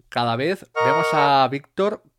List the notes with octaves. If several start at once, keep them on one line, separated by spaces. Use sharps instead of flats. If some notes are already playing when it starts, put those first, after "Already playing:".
A#4 D#5 F#5 A#5 C#6 F6